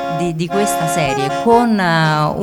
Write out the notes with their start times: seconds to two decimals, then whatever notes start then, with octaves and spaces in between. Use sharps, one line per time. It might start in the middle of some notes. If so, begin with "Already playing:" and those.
Already playing: C#4 F4
0.50 C#4 F4
1.08 G#4
1.18 G4
1.29 C#4 F4
1.48 F4 G#4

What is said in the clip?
di, di, questa serie con, uh,